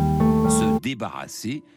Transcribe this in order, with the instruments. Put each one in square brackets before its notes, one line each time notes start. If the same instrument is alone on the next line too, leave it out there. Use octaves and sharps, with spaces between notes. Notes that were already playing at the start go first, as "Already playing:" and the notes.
Already playing: [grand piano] D#2 [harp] G3
[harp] A3
G3